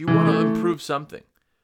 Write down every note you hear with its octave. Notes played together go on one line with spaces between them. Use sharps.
E3
A3